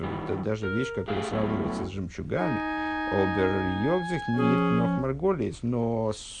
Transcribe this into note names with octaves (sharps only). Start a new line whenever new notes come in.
D#3 E3 G3
A#4
A3 G4 G#4 F5
F#3 G3 A3 B3 E4
D#4 G#5
F3 C#4 G#4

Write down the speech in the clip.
Это даже вещь, которая сравнивается с жемчугами. Обер йогзих нит нох марголис, но